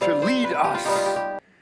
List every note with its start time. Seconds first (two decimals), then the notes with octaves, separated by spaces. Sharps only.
0.01 G3 C4 F4 F5
0.22 C5
0.44 B4
0.54 B4
0.64 G4
0.75 F4
0.85 G3 B3 D#4 G4
0.95 F4
1.06 G4
1.16 G4